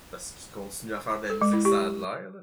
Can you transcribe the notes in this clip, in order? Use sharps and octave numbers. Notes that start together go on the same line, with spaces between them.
A4
G#3
E4
G4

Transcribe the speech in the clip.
parce qu'ils continuent à faire de la musique, ça a de l'air, là.